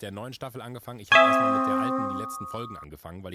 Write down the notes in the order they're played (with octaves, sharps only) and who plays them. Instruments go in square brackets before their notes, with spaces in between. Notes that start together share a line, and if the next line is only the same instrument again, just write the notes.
[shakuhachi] C4 [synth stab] E5 G#5 [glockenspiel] C#6 D#6